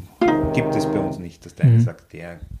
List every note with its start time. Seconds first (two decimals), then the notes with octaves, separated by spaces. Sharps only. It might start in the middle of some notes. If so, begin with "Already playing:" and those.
0.21 F4
0.27 C#2 C3 D#3 D#4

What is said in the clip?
gibt es bei uns nicht, dass der mhm. eine sagt, der